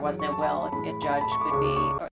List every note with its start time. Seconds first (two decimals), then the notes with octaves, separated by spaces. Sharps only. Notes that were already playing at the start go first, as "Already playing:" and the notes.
Already playing: F#2 E3 G#3
0.19 C#6
0.32 A5
0.42 B5
0.53 A5
0.72 A2 E3 G#3 B5
1.02 B5
1.11 A5
1.21 B5
1.32 C#6
1.41 D6
1.50 C#2 C#3 G#3 C#6
1.64 D6
1.76 C#6